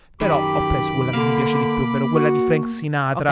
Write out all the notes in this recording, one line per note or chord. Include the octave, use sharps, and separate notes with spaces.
F#2 D#3 G4 B5 D6
D3 A#3 F5
F#4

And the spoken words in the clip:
però ho preso quella che mi piace di più, ovvero quella di Frank Sinatra.